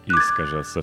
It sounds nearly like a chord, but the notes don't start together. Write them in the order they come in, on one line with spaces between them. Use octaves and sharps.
F#6 D6 G#6 A6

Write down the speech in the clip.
и искажаться